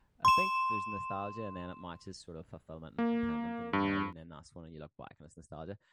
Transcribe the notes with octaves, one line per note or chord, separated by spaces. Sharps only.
C6 E7
A#3
G2